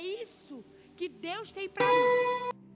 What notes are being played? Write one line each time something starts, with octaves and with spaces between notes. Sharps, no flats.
B4